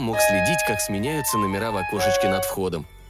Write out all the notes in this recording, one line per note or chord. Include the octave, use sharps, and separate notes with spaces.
D#5 G#5
A5
C6
A5
G#5
C#5 F#5
F#5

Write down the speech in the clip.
мог следить, как сменяются номера в окошечке над входом–